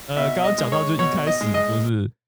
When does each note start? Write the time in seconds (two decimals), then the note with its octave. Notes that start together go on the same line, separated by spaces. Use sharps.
0.16 B2 E5
0.44 D#5
0.58 G#3
0.72 C#5
0.99 B2 C#5
1.27 D#5
1.41 G#3
1.54 D#5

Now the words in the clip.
呃，刚刚讲到就一开始就是